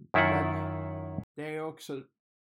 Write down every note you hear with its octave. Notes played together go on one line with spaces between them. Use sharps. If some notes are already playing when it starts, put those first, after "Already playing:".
F#2 D#3 E4 F4 E5 F#5